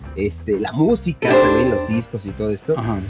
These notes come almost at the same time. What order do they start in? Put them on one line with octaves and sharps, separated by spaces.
A4 E4 G4 D4 C5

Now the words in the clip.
este, la música, también los discos y todo esto, Ajá.